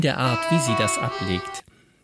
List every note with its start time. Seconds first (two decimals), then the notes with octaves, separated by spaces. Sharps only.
0.24 E4
0.66 F#4
1.09 G4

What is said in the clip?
der Art, wie sie das ablegt,